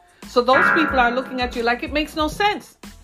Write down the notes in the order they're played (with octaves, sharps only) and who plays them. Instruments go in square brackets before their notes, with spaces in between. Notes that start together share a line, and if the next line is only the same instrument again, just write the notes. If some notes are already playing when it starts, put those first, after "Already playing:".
[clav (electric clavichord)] E3 G3 G#3 A#3 C#4 E4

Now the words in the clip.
So those people are looking at you like it makes no sense